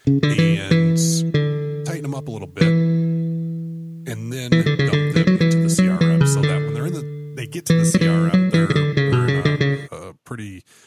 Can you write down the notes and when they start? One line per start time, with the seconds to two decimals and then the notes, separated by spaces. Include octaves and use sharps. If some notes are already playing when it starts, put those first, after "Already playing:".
0.07 C#3
0.23 D3
0.38 E3
0.71 E3
1.34 D3
2.61 E3
4.52 E3
4.66 D3
4.79 C#3
4.93 D3
5.16 E3
5.27 F#3
5.40 E3
5.78 F#3
6.01 E3
6.21 C#3
6.43 D3
7.70 E3
7.94 F#3
8.01 E3
8.33 F#3
8.54 E3
8.70 C#3
8.75 D3
8.97 C#3
9.12 B2
9.28 C#3
9.45 D3
9.61 C#3